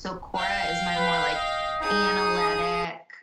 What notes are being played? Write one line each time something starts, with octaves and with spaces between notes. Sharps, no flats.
F5 G5
B4
D#5
D#4 G#4 D#6